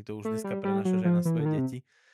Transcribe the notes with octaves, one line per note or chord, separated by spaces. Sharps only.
A3
G3
G3
F#3
F3
E3
D3
D#3
C3